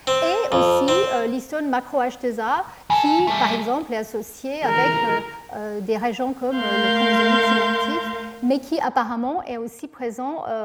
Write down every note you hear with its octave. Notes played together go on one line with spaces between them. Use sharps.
C4
F2
C4
F2 A4 G#5
G3 A3
A#4
A3 A#4 F5 C6 G6